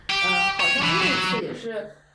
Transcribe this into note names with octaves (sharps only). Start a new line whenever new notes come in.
G4
C#5
E3
F#3